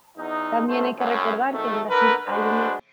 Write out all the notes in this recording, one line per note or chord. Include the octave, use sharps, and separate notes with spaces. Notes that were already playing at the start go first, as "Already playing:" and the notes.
E2 D#4
A1 F#2 A3 C5
C#2 F#2
G#1 D#3 A3
D3 A#4 B4
G#3 D4 F#4 B4 C5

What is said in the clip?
también hay que recordar que en Brasil hay una